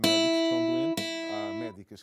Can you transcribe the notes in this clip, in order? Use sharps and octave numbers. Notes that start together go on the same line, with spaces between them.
E4
E4